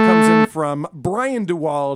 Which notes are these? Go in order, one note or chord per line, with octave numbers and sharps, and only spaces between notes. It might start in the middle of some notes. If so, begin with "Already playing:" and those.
Already playing: A3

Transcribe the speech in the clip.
comes in from Brian DeWald,